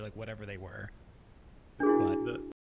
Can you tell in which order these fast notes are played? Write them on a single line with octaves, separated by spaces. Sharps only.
D4 G#4 F#4 E4